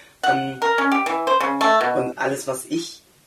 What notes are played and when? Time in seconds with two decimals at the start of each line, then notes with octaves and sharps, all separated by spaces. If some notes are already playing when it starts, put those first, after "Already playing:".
0.23 F#5
0.62 A#4
0.78 C#4
0.92 G4
1.06 E3
1.27 C5
1.40 C#3
1.61 A3
1.81 B2